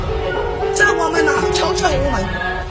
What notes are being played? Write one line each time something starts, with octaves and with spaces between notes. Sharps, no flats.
G4 A4
G#4 A#4
G4 A4
G#4 A#4
G4 A4
F#4 G#4